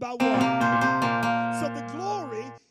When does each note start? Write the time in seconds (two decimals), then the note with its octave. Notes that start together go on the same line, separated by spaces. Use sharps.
0.20 A#3 C4
0.34 A#2
0.40 C3 A#3
0.60 A#2 C5
0.72 A#2
0.81 C3 C5
1.02 A#2 A#3
1.23 A#3